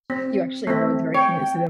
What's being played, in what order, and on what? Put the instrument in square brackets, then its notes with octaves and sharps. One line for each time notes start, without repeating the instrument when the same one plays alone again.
[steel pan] C4
A3 C4
[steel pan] C#5 [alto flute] G5